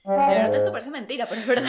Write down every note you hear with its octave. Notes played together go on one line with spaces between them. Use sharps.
G3
C#4
G3
A3
G#2